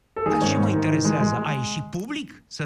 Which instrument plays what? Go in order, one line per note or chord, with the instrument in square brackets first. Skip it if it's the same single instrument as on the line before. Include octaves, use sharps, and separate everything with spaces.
[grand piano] A4
D#3 G#4
G#2 C#5
G#2
D#3
E3
G#3
G#3
G#3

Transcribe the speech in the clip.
Ajunge- Ce mă interesează? A ieșit public să